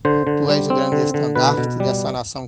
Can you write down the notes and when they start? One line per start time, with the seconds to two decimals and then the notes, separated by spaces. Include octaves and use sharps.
0.05 D3 C5
0.27 D3
0.49 G3
0.70 C4
0.92 D3
1.14 D3
1.36 B2 B4
1.58 B2
1.80 G3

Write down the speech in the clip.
Tu és o grande estandarte dessa nação